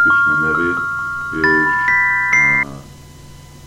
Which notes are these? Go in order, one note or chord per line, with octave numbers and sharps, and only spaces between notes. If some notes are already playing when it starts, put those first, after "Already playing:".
Already playing: F6
C#6
F6
E6
E6
C#6
E6
B5 A6
B5
G6 B6
G6
E6 C7